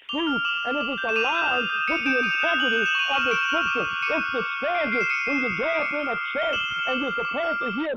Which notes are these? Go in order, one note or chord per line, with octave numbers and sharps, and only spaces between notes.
D6 F7 G7
F6
D6 E7 F#7
F6
D6
G6
E7
D6 D#7 F7
G6
D#6
G6
D#6 C#7 D#7
G6 D7 E7
D#6 D#7 F7
F#6
D#6 F#7
F#6 F7
E7
C#6 D#7 F7
F6 F#7
F7
C#6 D7 E7
F6
D6
F#6
D6 C#7 D#7
F#6
D6
F6
D6 C7 D7
F6 C7 D7
E7
D#6 C#7 D#7
F#6
D#6
F#6
D7
D6 C#7 D#7
F6
D6
F6
G7
D6 E7 F#7
F6
D6
F6
D6
F6
D6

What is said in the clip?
truth and if it's aligned with the integrity of the scripture. It's discouraging when you go up in a church and you're supposed to hear